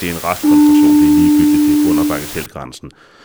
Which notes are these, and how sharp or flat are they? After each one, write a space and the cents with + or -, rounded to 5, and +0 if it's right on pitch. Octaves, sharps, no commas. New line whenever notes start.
D4 +20